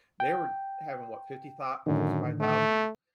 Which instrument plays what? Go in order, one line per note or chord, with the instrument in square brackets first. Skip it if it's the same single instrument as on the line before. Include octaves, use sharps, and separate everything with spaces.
[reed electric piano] G5
[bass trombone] F#2 [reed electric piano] A2 D3 D#3
[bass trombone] A3